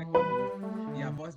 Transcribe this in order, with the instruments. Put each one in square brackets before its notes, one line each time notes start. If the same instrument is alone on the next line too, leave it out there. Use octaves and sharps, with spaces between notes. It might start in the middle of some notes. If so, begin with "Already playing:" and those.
Already playing: [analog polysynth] E3
[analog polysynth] G3 [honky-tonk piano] B4
[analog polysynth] G3
A3
D3